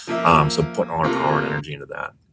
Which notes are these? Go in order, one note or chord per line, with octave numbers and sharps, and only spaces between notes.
F3 A#3 E5
C3 A3 A#3 F4